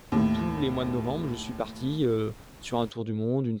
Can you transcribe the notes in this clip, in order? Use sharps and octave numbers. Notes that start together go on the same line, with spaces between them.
D#2 A2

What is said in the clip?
tous les mois de novembre, je suis parti euh, sur un tour du monde, une